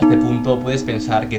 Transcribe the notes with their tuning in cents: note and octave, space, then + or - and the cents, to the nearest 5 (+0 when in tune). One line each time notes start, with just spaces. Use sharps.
B3 +0 D#4 +0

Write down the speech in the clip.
este punto, puedes pensar que